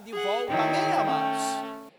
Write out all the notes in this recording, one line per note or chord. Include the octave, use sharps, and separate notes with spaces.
G#4 F#5
D#3 F#3 E4 G5
A3 C#4